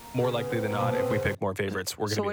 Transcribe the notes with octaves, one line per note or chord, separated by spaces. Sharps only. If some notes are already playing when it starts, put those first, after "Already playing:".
Already playing: A#3
C#3
B3
C4
A#3
A#2
B2 C4
B3
C3 C4
C#3